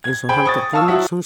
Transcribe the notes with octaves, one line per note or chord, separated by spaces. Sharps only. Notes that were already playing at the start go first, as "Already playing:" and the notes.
G#6
G#4 C5 G5 B5
C#6 D#6 A6
F5 A5 C#6 D#6 E6
F#3 E4 F#4 E5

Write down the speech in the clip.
eins og Haldur Guðmundsson